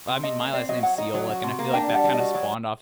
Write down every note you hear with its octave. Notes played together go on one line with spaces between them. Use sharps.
C3
C3 D#5
A#3
C4 D5
F#3 D#5
F#3 F#5
D#4 D#5
F#3
F#4
C3
A#3
D4 G5
G3
F#5
G3
F#4 D#5
F#3 D5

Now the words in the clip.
I mean, my last name's Ciolek, and I feel like that kind of spawned off